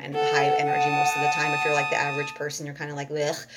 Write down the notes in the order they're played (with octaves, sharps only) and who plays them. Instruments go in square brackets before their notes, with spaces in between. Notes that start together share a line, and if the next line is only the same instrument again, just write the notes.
[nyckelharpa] A4 [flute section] F#5
[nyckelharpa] A5 D#6